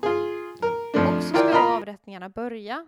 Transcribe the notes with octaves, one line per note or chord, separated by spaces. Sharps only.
F4 G#4
A#4
F2 F3 A3 D4
E4 F4 A#4 D5 G5
F4 A#4 D#5 A#5 B5